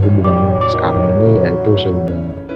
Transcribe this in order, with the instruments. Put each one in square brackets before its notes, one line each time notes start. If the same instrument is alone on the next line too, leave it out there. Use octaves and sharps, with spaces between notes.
[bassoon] G3 [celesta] D6
[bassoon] F#3
[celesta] D6
[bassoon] D#3
F#3